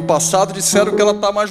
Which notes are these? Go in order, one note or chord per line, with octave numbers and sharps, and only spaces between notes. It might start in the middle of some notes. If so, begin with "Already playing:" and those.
Already playing: E3
F#3
G#3